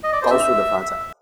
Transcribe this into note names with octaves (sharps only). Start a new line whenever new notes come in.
D#5
D5
C5
E5